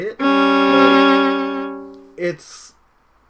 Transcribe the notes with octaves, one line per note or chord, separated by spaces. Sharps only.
G3 C#4